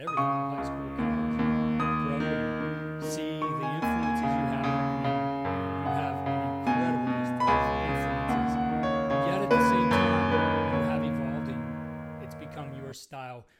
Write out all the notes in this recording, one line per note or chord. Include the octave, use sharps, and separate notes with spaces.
D#6
C#3 C#6
C#2
D#2
D#2
D#2 D#6
D#3
D#3
D#3
D#3 C#6
G#5
D#2 G#5
G#5
C#3
C#3
C#3
F#2
C#3 F#5
C#3
B2 G#5
B2
B5
C#2 G#5
C#3
D#2 F#5
F#5
D#3
C#5
C#3 C#5
D#2 B4
F#2 C#5
D#3 B4
D#2 C#5